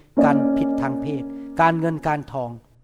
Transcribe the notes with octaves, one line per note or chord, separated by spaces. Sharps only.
A#3 C#4 D5 D#5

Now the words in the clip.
การผิดทางเพศการเงินการทอง